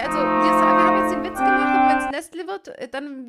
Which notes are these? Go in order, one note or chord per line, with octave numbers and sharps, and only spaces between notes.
F3 A3 D#4
C4 D4 G5